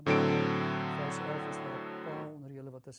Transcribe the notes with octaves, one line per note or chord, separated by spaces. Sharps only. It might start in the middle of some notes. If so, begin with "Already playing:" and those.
A2 D3 F#3 C4 A4 D7